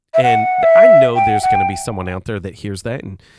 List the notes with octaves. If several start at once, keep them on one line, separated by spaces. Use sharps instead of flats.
E5
F#5
E5
G5
F#5
F#5
G5